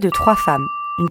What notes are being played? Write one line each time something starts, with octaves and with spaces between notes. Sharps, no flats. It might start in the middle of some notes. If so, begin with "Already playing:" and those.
D6